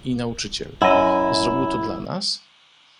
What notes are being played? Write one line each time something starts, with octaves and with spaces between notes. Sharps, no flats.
F#2 E4 D#5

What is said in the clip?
i nauczyciel, zrobił to dla nas,